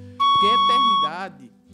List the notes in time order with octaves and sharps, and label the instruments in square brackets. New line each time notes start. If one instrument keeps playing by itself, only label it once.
[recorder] C#6